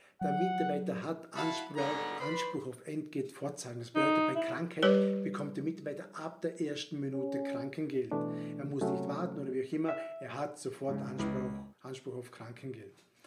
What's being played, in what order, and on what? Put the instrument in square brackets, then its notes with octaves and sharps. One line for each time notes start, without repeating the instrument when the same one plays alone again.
[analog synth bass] F#3 [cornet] F#5
[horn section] E4 F#4 F5 F#5 A5 B5
G#2 D3 F#3 G3 B3 A#5
B4 C5 D5 B5
[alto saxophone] D#4
E4
[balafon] G3 G4 B4 C#5
[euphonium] C#4
[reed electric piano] B2 E3 A3 D4
C3 F#3 A3 C#4
E5
[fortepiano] G#2 C#3
C#2 E4 B4